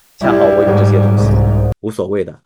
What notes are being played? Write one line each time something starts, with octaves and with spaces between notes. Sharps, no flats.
G3 E4
G#2 G3
C2 G#2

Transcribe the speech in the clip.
恰好我有这些东西，无所谓的。